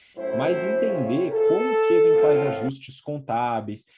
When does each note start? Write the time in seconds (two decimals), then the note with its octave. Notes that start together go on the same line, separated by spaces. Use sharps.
0.17 F#2 A2 E4 C5
0.84 C3 F4 G#4 C#5
1.30 A4
2.14 A2 D#3 F3 A3 C4 F4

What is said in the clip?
mas entender como que eventuais ajustes contábeis.